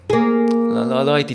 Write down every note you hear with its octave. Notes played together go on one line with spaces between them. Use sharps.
A#3 G#4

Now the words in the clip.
לא, לא, לא הייתי